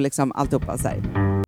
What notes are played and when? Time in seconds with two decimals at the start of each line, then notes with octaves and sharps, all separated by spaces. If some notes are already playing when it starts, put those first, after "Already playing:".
0.44 D#3
0.62 F2
0.79 G2
0.91 G2
1.04 F2
1.15 G2